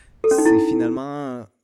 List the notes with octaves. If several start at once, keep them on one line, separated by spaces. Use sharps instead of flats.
A4
C#4
D#4
E4